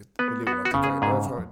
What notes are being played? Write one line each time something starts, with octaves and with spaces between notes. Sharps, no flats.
B3 B4
B3 F#4
F#4
C#3
G#4
G#2 G#4